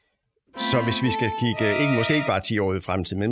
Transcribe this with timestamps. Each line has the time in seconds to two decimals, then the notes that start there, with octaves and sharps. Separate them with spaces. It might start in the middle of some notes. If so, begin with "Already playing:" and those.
0.56 A3 B3 C4 F4 B5
1.02 A4
1.55 D#5 E5 A#5 D6 D#6 F6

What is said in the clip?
Så hvis vi skal kigge, ikke, måske ikke bare 10 år ud i fremtiden, men